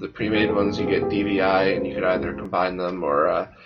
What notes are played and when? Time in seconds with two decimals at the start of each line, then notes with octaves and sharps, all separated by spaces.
0.19 F#1
0.35 E2 G#4
0.49 A4
0.59 F#1 G#4
0.78 C3 G#4
0.86 G4
0.98 F#1 G4
1.17 E2
1.37 C#2 A#4
1.56 C#3 B4
1.70 C5
1.76 C#2 B4
1.95 E3 C5
2.15 C#2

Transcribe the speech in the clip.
The pre-made ones, you get DVI, and you could either combine them or uh,